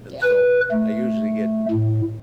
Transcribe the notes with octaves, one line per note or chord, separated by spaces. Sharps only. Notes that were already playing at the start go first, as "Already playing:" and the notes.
B4
A3
A2